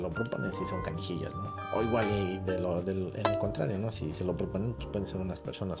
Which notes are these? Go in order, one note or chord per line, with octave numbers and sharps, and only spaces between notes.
F6
A#4 B4 C6
F#2 D6
D#5 G5 D#6
A#4 D#5 G#5
D#4 A#4 C#5
E4 E5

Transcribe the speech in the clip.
lo proponen, sí son canijillas, ¿no? O igual y de lo, en lo contrario, ¿no? Si se lo proponen, pues pueden ser unas personas